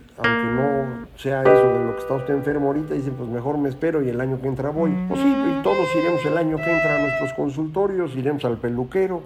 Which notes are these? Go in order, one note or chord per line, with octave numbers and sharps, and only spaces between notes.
A#3
G4 B4 D#5
F#3
C#4
C5
E5